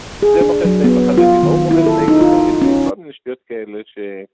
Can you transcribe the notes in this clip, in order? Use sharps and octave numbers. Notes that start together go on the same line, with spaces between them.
G#4
D4
F#3
B3
F4
D#3
E4
A4
D#4
F4
C#4